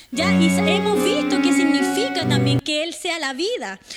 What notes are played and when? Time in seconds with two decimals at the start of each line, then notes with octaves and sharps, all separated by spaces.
0.16 F#2 C#5
0.61 G#4
0.95 C4 D4
1.27 C#4
1.79 F#4
2.21 G2 B2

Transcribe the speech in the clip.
¿Ya? Y hemos visto qué significa también que Él sea la vida.